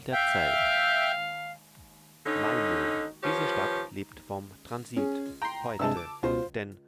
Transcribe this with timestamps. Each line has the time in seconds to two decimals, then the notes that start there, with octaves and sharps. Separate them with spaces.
0.12 E5 F5 G5
2.26 D3 C#4 D#4
3.23 F3 C#4 G4 B4 C#5
4.96 C#4 G#4
5.42 G5 A#5 C6
5.79 G2 C3 G#3 A5 E6
5.97 D6
6.23 C#2 B2 F4 C5